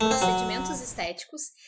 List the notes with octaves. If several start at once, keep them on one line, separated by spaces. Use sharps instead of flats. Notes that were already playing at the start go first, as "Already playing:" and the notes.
A3
C4
F#3